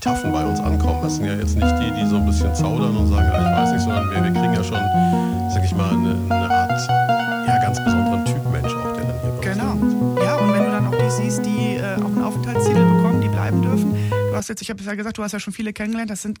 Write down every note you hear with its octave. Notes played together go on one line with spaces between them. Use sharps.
B3 F#5
D#3
G#3
D#2
B3
D#3
G#3
D#2
B3 F5
D#3
G#3
D#2
B3
D#3
G#3
D#2
F#2 F#5
F3 D#5
F5
A#3 F#5
F#2
F5
F#2 D#5
F3 F#5
A#3 F#5
F#2
F#2 F#5
F3
A#3
F#2
F#2
F3
A#3
F#2
A#3 F5
A#3 F#5
B2 F5
B2 F#5
A#3 F5
F#5
A#3 F5
B2 F#5
B2
F#5
A#3 F5
A#3
B2
B2
A#3 D#5
A#3
B2
B2
B2
G#3
B3
B2
B4
B2 D5
G#3 B4
D5
B3 D#5
B2
A#4
B2 B4
G#3
B3
B2
B2
G#3
B3
B2
G#2 A#4
G#4
F3 A#4
G#3
G#2
G#2
F3
G#3
G#2
G#2 B4